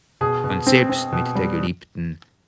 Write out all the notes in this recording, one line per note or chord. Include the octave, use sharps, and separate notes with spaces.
B2 G#4
B2
C4
C4
B2
G3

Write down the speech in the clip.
und selbst mit der Geliebten